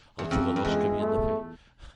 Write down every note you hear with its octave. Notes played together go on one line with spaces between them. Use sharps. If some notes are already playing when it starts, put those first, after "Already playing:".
E2
F2
F2
E2 G#3
A3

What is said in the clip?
els jugadors que havien de fer.